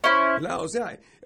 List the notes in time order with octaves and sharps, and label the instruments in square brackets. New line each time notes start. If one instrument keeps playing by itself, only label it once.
[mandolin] C#4 E4 C5